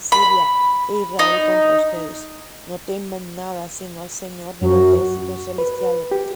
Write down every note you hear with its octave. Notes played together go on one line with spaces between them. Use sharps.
B5
D#4
F#2 F#4
B4
G4